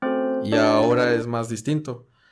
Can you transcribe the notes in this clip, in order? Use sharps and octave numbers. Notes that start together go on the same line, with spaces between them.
A3 C4 C#4 F#4 A4 C5
C#4 D4 F#4 A4 D5
C4 E4 A4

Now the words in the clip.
y ahora es más distinto.